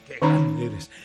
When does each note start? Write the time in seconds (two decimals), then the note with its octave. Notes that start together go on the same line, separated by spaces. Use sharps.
0.22 D#3 C#4 D#4 C#5 A#5 B5